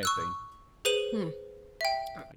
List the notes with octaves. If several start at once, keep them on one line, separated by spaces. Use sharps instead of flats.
C#6 E6 F#6
G#4 B4 C5 D#7 F#7
E5 G5